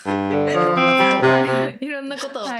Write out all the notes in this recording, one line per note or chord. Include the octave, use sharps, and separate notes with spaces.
G2
D3
F3
C4
G3
C3
C3